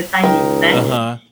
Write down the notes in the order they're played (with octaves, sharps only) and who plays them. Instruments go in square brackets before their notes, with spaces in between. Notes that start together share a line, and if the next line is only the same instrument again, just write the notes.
[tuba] C#2 [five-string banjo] D#3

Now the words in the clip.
estar tá ali, né? Uhum.